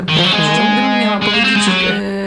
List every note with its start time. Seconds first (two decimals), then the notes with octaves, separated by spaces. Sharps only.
0.09 D#3
0.18 F3
0.25 F#3
0.32 G#3
1.22 G#3
1.33 A#3
1.44 C4
1.56 G#3
1.68 F#3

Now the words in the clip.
Mhm. Przy czym gdybym miała powiedzieć, e,